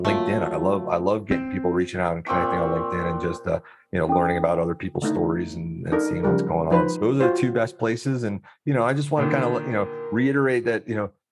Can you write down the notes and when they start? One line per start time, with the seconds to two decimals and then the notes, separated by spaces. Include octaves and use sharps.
0.05 F#3 A3 A#3 F4
1.31 C4
2.26 A#2 C4 G4 C#6
4.09 C#4 A4
5.02 D3 A3 D#4
5.92 D4 D#4 A4 A#4
6.23 C#3 F3 G3 A#4
6.70 F3 D#4 B4 C5
7.20 F4 F#4 C5 C#5
9.17 A#2 D3 D#3 A#4